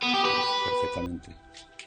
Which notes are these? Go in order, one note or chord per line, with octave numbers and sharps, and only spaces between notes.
B3
G4
B4